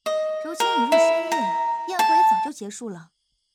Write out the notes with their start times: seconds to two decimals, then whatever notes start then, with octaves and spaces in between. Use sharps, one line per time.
0.06 D#5
0.60 A#4
0.92 E4
1.32 A#5
1.99 A5